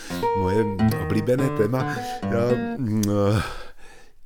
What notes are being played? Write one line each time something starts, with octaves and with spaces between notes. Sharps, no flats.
F2
A#4
A2
D#3
D3
D3
B3
G2
A#3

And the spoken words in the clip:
moje oblíbené téma. Já, eh,